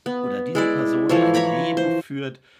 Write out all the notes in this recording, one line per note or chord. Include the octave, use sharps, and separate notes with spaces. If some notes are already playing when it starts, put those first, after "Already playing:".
B3
G#3 E4 D5
E3 F3 A4 C#5
C#5 A#5 B5 D6
C5